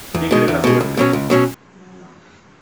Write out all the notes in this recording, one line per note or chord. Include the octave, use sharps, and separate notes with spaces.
E2
B2 G#3
E2
B2 G#3
C#2
B2 F#3 C#4
C#2
B2 F#3 C#4